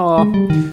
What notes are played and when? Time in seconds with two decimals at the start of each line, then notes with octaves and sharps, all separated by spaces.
0.18 G#3
0.34 G3
0.50 D#3